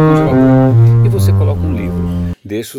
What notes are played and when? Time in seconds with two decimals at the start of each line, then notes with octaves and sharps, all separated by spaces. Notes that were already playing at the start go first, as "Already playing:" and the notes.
Already playing: D#3
0.31 C3
0.73 A#2
1.16 G2
1.58 F2